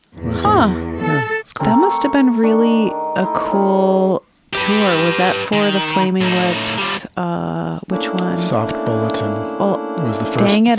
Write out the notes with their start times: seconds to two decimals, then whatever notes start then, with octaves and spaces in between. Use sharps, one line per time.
0.16 E2
1.01 A4
1.59 A3 C4 A#4
1.91 C#6
2.43 D#3 D4 C#6
2.85 D#3
3.22 A3 D#4 E4 C6
3.51 C#4 F4 G#4 C#5
4.53 G4 B4
5.53 D#3
6.21 A2 D#4
6.78 G3 F4
7.90 A3 A#3 C#4 D4 E4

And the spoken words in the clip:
It was, Huh. uh, yeah, it's cool. That must have been really a cool tour. Was that for the Flaming Lips? Uh, which one? Soft Bulletin. Well, It was the first. Dang it!